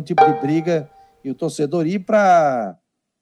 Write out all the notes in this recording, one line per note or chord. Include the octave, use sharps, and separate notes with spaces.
A#4 G5